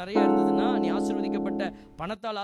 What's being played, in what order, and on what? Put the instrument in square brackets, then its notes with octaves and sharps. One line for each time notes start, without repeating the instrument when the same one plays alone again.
[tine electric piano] G#3 C#4 D#4 F4 A4 F#5